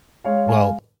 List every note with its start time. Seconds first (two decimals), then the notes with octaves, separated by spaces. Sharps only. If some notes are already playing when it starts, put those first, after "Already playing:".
0.24 G#3 C#5 F5
0.48 F5 G#5